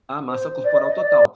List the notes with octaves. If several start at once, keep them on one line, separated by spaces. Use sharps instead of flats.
C5
D5
D#5
D#5
D5